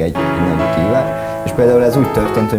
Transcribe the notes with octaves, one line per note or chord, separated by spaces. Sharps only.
F#2 C#3 E3 C#4
A2 E3 E4
A2 E3
F#2 D#3
G#2 E3 G#4
A4
G#4
F#4
A4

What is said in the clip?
egy, egy nagy kívás. És például ez úgy történt, hogy